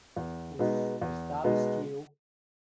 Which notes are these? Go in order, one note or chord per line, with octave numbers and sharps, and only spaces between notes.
E2
B2 G#3 B3 D#4
E2
B2 G#3 B3 D#4